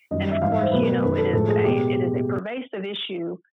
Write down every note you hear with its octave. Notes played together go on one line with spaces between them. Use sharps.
F#2 D#3 G3 D#5
D#5
E5
G#2 E3 G3 F5
E5
C5
B2 F#3 A3 B4
A#4
B4
F#2 D#3 G#3 B4
A4
A2 F3 G#3 A4
G#4
B2 G#3 G4